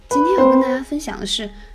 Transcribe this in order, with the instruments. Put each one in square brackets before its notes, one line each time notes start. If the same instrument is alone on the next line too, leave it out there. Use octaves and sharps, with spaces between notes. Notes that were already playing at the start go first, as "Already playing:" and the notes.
[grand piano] B4
[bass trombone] C4 [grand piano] C5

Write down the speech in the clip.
今天要跟大家分享的是